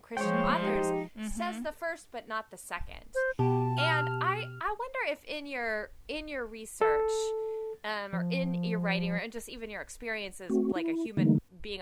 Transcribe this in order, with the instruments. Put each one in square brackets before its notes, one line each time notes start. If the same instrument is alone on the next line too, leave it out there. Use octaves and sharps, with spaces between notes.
[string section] F3 G#3 [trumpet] C5 [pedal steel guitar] C#5 G5
[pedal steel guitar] D#4 [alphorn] G4
[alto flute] C5
[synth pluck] B2 G4 [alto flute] A5
[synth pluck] F6
[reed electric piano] A4
[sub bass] F3
[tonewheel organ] A3 C4 F#4
E4
D3 E3 G3 A3 A#3 D#4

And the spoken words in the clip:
Christian Mm-hmm. authors, says the first but not the second. And I I wonder if in your in your research um, or in your writing or in just even your experiences like a human being